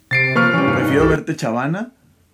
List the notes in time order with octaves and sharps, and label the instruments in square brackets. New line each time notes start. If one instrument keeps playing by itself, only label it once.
[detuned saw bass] C3 [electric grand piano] A6 C7 D7
[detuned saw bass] F3 [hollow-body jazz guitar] A#3 [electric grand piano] B4 C#6 F6
[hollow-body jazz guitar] E3 G3 [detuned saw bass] C#4
[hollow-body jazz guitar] C2 D#4 F5 [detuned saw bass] G2
[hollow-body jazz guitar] D#4 D#5
[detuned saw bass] C2 [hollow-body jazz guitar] F#4 G4 A4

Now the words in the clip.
Prefiero verte Chavana